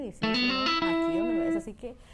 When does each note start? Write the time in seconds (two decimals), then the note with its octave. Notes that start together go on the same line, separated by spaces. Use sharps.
0.23 A3
0.34 B3
0.49 C4
0.66 E4
0.82 E4